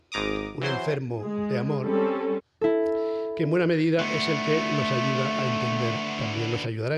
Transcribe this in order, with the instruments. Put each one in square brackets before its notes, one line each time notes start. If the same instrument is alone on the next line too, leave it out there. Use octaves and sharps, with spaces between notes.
[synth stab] G#1 G#2 A#5 D6 D#6
E3 F#3 C5 C6
[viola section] G#3 G#4
G3 C4 C#4 A4
[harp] E4 A4
[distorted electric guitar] D3 B3 [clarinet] A3